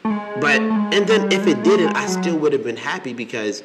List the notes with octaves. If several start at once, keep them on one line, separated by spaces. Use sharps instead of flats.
A3
G#3
A3
A3
G#3
G3
G#3
A3
G#3
F#3